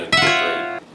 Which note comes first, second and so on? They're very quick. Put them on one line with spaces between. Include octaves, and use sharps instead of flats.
E5 F#5 F4 C#5